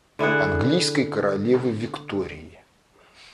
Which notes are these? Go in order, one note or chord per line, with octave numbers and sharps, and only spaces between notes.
D3 E4 G#4 F#5